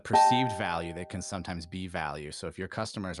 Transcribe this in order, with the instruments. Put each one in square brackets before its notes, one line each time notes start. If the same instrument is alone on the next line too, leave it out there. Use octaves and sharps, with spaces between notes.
[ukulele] G4 D#5 A5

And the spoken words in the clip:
perceived value that can sometimes be value. So if your customers